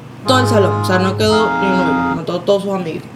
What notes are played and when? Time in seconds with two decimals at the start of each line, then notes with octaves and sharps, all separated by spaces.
0.24 G#2 G#3 F4 G#4
1.29 F2 D#4 G#4 F5